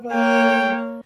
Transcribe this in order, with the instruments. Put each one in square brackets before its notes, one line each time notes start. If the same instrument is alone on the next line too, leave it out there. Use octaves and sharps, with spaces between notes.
[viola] A#3 C#5 [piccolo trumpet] G5